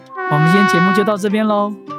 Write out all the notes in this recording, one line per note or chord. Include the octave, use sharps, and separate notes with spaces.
F#4